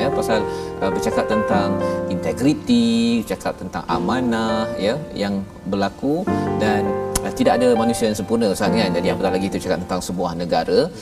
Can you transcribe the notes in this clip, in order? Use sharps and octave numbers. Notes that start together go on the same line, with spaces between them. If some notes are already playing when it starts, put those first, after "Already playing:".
Already playing: F1 F2 F4 G4
G4
A#4
A#4
G4
C5
C5
G2 F3 C4 D5
C5
F2 F3 A#3
D5
G2 D3 A#3 F4
G4
G4
C5
D5
G5
F2 F3 A#3
G5